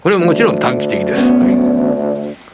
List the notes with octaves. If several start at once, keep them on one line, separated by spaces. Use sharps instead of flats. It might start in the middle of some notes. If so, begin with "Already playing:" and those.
D2
B3 C#4